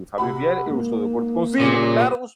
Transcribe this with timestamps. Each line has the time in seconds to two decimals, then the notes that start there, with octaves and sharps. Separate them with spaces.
0.18 C3 F#4 B5
0.66 G#2 A#3
1.60 C2 A#2 C#3 D6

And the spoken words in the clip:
e o Fábio Vieira. Eu estou de acordo consigo, Carlos,